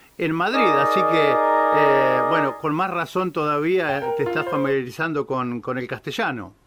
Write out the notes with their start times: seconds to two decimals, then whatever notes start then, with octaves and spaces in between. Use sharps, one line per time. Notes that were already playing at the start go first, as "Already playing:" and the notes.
0.53 D#4 G#4 A#4 D5 D#5
3.89 G5
4.02 A#4
4.26 F4
4.47 C5